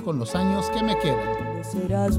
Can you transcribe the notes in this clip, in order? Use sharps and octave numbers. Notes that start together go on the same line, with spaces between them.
A4 C#5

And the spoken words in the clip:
con los años que me quedan. Serás